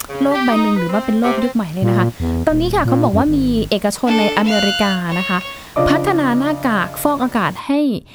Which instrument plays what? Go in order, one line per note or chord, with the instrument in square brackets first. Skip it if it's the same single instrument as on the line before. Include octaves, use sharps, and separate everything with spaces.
[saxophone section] C#3
G4
D#4
B4
C4
C3
C4
[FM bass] A#2
E2
D#1
A#2
F#2
G#1
[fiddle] D4 A4
F5 F#6
C#5
[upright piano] C#3 F3 D4 D#5 D6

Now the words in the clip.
โลกใบหนึ่งหรือว่าเป็นโลกยุคใหม่เลยนะคะตอนนี้ค่ะเขาบอกว่ามีเอกชนในอเมริกานะคะพัฒนาหน้ากากฟอกอากาศให้